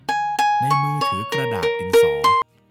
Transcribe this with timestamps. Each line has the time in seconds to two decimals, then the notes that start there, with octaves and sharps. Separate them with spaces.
0.09 G#5
0.39 G#5
0.71 C#6
1.01 C#5
1.32 A#4
1.63 A#4
1.93 A#4
2.24 C6